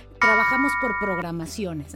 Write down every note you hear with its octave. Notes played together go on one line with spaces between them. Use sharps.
B5 D6 F6 A#6 C#7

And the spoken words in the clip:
Trabajamos por programaciones.